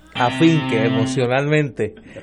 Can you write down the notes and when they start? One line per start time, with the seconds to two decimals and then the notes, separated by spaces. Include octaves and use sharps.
0.17 C3 G5